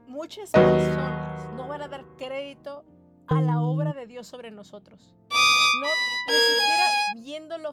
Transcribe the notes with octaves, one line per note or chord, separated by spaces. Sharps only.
D#2 F#3 B4 D#5
D#3
D6 D#6
B5
A#4 G#6
G#5